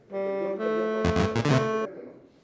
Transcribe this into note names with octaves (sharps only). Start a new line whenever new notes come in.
G3
A3
F2
F2
G2
A#2
D3
C3 A3